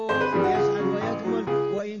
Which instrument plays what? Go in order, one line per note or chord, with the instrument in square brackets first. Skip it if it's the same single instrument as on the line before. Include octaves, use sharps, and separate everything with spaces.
[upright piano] G#1 C5
B4
G2 E3 G3 G#4
F#4
C#2 G#4
C#3 F#3
A1
A2 F#3
C#2 G#4